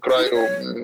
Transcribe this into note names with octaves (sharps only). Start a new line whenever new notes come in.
C5
E4
G#4
C#5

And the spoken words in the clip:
краю